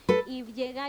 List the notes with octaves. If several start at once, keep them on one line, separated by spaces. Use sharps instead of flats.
A4 B4